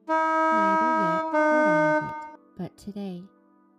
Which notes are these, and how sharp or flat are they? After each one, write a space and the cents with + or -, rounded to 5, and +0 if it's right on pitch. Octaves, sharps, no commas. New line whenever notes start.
D#4 +45
D#4 -30